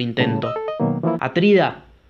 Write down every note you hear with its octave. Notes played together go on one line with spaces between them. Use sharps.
A2 C#3 G3 A5
D#5 E6
A4
D#5
B2 D#3 F#3 A#3
E3 F3 A#3 E4